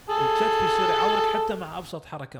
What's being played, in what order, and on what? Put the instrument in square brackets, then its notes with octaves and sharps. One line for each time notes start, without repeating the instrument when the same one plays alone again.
[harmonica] G#4 A4